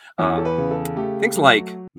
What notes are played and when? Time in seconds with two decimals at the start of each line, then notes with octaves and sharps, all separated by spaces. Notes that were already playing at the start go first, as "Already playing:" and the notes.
0.19 E2 C#5
0.38 A4
0.45 B4
0.58 C#3
0.71 A4
0.96 A3 G4
1.36 F#3 F#4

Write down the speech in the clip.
um, things like